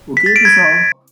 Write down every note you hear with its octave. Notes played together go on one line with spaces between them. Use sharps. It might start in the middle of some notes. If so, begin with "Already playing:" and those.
B6
A6
D7
G#6